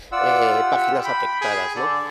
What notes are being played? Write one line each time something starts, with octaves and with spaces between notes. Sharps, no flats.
F4 D5 F#5 E6
G4
G5 B5
G#4
D3 A4 D5